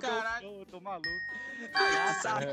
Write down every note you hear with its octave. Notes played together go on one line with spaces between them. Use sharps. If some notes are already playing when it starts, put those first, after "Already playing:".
A#6
G4 G5 C#6 G#6 A6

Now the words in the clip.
Caraca. Beltrão, eu tô maluco. Ah, tu sabe